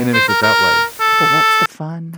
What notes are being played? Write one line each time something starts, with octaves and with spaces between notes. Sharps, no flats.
C5
A#4
A#4
A4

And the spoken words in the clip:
and it makes it that way. But what's the fun?